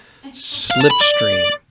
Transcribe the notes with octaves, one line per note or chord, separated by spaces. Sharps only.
F5
A5
B5
D5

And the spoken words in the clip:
slipstream.